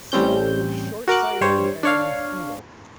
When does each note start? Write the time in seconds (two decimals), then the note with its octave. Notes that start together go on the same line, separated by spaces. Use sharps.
0.12 A1 G3 C4 C#4 G6
1.08 F#4 A#4 D6 F#6
1.41 G2 G3 C5 C#5
1.83 D4 C#5 F5